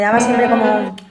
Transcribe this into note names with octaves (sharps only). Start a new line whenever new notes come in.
A#3
A3 B3
A#3
A3
A#3 C4
B3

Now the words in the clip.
daba siempre como,